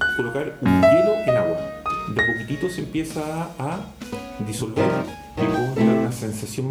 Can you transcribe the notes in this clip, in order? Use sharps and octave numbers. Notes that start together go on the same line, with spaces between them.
F#6
F#2
E5
D#5
D#6
A#6
B3
C3 D#3 F3 G3 A#4
G#5
D#3 F#3 D#4 E4
G5
C3 A3 E4 A4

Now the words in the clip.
colocar un hielo en agua de a poquitito se empieza a, disolver y podemos llegar a una sensación